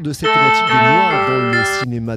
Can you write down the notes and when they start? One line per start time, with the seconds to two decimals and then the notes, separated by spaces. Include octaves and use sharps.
0.24 A3 A4 E6 A#6 E7 G7
0.67 A3 A4 E6 A#6 E7 G7
1.10 G3 G4 F6 A6 C7
1.53 G3 G4 F6 A6 C7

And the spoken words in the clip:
de cette thématique des Noirs dans le cinéma